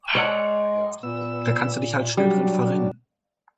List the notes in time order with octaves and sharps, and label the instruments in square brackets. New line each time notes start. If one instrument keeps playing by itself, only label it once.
[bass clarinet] G#3 [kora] C#5 D5 F#5
[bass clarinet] A#2 [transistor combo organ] B3 E6
[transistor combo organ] F#3 D4 [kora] G3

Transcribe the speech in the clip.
Ja. Da kannst du dich halt schnell drin verrennen.